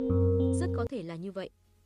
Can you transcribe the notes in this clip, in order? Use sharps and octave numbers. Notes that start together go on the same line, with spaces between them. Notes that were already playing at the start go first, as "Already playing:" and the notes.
Already playing: C4 A#4
F#2
C4